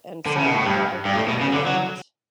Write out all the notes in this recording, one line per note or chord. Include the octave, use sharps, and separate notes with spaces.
D3
C#3
B2
A2
G2
G2
A2
B2
C#3
D3
F#3